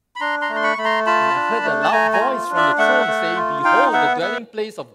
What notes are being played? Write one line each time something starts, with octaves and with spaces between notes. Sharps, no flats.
B5
D4 A#5 C6
A#5 C6
A3
C6
B5 C#6
A3 B5
A#5 C6
F4 A5 B5
D4
A3
A5
A3 G#5 A#5
G#5 A#5
F4
D4
D5 E5
A3 E5 F#5
A3
F4
D#4 F5 G5
B3 E5 F#5
B3 E5 F#5